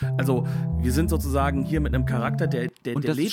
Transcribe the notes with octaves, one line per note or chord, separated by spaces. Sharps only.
C3
E3
C3
E3
D#2
G#3
D#2
D#2
E3
G3
C#2
C3
A3
C#3
E3